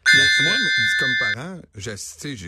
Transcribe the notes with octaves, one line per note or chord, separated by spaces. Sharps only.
F#6 G6 A6 C7